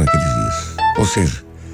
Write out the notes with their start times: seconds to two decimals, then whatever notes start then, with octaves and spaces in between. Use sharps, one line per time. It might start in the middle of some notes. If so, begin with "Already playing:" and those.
0.07 E5
0.78 A5
0.95 A#4